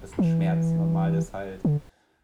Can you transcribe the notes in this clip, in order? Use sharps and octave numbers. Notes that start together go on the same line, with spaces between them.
F3
E3
D3